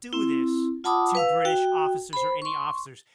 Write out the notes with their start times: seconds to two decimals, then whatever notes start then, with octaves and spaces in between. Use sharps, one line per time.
0.13 C4 E4
0.84 F4 F#5 A5 B5 D6 D#6
1.15 B4 F5 E6
1.45 F#4 G5
2.13 C5 B5
2.42 C6 C#6